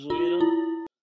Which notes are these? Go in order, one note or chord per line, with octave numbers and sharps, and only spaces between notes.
F4
E4